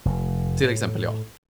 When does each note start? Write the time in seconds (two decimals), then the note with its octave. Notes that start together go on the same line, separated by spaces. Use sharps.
0.05 F1
0.63 A2